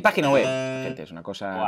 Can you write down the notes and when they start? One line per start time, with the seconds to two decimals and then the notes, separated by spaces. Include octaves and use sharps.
0.23 C#3
0.33 A2
0.44 C3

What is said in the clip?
página web, esta gente es una cosa